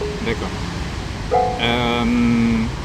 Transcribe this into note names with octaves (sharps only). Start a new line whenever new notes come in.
G#4
A4 B4 C5 F5 F#5 G#5